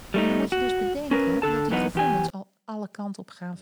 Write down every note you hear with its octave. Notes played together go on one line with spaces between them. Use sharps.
G3 A3 D#4
F#4
C#4 A#4 B4
D3 A4 A5
F#2 E3 B3 D#4 B4 F#5
E2 G4 G#5